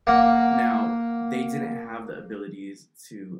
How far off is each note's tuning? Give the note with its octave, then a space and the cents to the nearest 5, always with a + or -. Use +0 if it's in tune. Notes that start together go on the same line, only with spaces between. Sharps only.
A#3 +0 F#5 +0